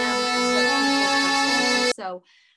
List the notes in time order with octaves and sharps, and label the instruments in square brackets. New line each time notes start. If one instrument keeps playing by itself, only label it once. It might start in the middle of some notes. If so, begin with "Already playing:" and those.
Already playing: [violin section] B3 [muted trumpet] A4
[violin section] C#4
B3